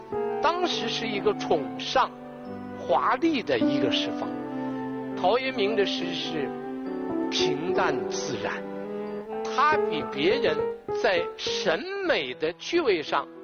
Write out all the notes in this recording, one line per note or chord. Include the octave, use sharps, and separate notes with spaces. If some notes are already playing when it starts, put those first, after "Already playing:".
A#3 G#4
B3
C4
B3
C4 D4
B3
C4
C4
B3
C4
E4
F#4
F#4
G3
G#3
G3
G#3
A3
A3 G#4
A4
G#3
A#4
A4
A#4
G#4
A4
G#3 A#4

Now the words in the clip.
当时是一个崇尚华丽的一个时风。陶渊明的诗是平淡自然，他比别人在审美的趣味上